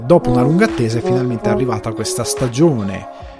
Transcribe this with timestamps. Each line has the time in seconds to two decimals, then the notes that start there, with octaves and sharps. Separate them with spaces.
0.22 B3 E4
0.92 E4
1.02 F#3 F#4 G#4
1.43 G#3 F#4
1.84 E4
2.04 F#4
2.23 G#4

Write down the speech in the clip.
dopo una lunga attesa è finalmente arrivata questa stagione